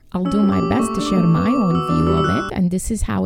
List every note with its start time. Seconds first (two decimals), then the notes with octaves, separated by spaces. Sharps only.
0.25 C#4 E6
0.43 G4
0.52 D6
0.62 G4
0.79 A3 C#6
0.98 D4
1.07 D6
1.16 A3
1.35 B3 D6
1.48 D6
1.53 B3
1.62 D6
1.70 F#4 E6
1.88 D4 D6
2.00 D6
2.07 G3 E6
2.17 E6
2.24 G3 F#6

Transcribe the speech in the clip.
I'll do my best to share my own view of it, and this is how